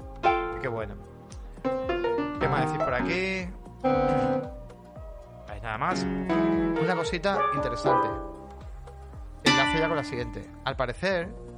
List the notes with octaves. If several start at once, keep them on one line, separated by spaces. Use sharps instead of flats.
F4 A4 F5 G5
C4
F4
A#4
D4
C2
D#3
E5
F#2
D3 B3 C4
F#2 C#3 F#3 F4
E3 G#3 D#4 E4 F#5
F3 A4 A#4
G#4 C#5 D5
D4
D4 E4 G4 G#4 B4 C5
D4 D5 B5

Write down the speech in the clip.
Qué bueno. ¿Qué más decís por aquí? Hay nada más. Una cosita interesante. Enlace ya con la siguiente. Al parecer,